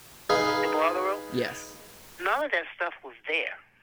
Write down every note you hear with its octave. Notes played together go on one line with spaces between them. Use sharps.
D#4 G#4 B4 F5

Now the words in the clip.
The boiler room, Yes. none of that stuff was there.